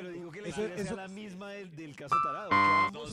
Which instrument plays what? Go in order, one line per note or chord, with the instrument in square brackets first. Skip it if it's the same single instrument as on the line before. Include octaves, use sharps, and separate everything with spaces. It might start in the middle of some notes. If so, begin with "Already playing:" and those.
[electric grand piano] D6 E6
[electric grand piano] G2 [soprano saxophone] C6